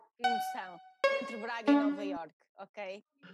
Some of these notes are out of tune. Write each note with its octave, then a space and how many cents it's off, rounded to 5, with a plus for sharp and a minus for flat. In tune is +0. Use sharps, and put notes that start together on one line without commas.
F#5 +25
C#5 -25
D4 -45